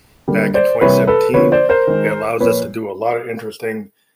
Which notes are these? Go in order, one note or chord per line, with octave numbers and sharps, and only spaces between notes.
D3 G3 A#3
C5 D5
C3 E3 G3 A#3 B4 C#5
A4 B4
D3 F3 A#3 B4 C#5
C5 D5
A#4 C5
D#3 G#3
A#2 F3 A#3 B4 C#5